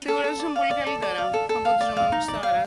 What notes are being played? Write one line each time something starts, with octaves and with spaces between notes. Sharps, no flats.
A4
A4
D5
F5
D5
A4
D5
F5
A4
A4
F5
D5
F5
D#4
D5
F5